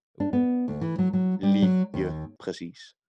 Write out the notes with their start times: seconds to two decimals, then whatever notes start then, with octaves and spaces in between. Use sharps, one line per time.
0.20 D4
0.33 B3
0.68 D2
0.81 E3
0.98 F#3
1.13 F#3
1.43 G3
1.62 F#3
1.94 D#2